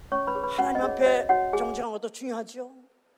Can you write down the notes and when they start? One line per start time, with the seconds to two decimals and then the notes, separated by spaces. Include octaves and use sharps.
0.12 C#4 C#5 C#6
0.27 B4 B5
0.35 G#4 C#5
0.43 B4 B5
0.58 C#4 F#4 F#5
0.75 D#5
0.83 G#4 C#5
1.01 C#5
1.06 F#4 D#5
1.29 F#4 C#5 F#5
1.53 F#4 G#4 G#5